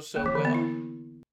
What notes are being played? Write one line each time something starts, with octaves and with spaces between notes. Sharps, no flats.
A#3
E3
D3
B3
E4